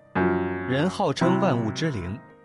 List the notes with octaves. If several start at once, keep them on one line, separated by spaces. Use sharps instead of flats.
F#2 F3
C3 F#3 E4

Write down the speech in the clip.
：“人号称万物之灵，